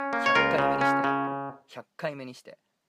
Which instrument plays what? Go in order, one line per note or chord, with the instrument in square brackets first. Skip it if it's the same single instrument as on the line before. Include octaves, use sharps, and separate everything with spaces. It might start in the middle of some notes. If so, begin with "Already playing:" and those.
Already playing: [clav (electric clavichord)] C#4
A#3
C#5
C#2 F4 A#4
C#3
C#4
C#3